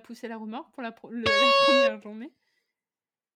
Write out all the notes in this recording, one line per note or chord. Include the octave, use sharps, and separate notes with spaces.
C#5